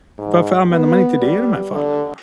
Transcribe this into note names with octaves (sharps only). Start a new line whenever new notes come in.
G#2
B3
G3
D3